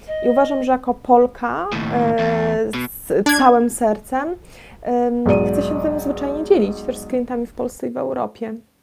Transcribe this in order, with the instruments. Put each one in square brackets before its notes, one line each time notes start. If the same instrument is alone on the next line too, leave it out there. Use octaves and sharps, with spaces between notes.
[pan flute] D#5
[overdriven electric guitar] D#2 A2
E2
B2
[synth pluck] D4 G#6
[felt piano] B1 G#2 D5 D#7